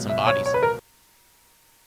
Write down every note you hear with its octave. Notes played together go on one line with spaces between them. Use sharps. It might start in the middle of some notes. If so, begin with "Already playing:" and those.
Already playing: C#2 B2 F#3
E5
C#5
C#5
B4
A#4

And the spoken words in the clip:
some bodies.